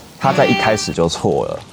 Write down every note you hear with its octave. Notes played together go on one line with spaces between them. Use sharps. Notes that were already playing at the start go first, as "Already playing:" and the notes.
F#3
D4
G4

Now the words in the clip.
他在一开始就错了。